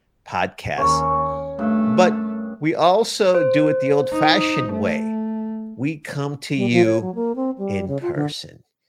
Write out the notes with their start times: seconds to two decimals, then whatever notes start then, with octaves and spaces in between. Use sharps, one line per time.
0.78 D#2 C#4 A#4 C#5
1.59 G2 A3
3.35 C5
4.13 D#4
4.72 A3
6.56 G3
6.72 F3
6.85 C#5
7.01 F#3
7.15 A#3
7.36 C4
7.58 G3
7.88 C#3
8.02 F4
8.15 D3